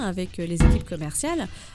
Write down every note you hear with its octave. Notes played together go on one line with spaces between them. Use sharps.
E2